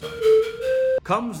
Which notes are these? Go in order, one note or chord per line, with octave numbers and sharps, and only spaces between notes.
A#4
A4
A#4
C5